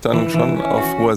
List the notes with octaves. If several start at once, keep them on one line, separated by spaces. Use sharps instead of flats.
E3
E3
C#4
F#4